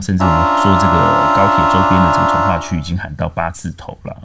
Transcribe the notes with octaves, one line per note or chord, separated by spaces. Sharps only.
C#4 D4 F4 E5 A#5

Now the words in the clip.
甚至我们说这个高铁周边的这个从化区已经喊到八字头了。